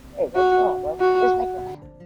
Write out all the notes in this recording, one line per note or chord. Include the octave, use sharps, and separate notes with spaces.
F#4
F#4